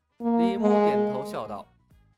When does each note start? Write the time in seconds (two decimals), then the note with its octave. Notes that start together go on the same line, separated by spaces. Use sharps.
0.21 A#3
0.61 G#3